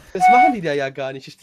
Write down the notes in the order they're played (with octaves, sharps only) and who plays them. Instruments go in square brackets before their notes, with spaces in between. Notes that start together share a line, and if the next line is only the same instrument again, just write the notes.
[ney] F#5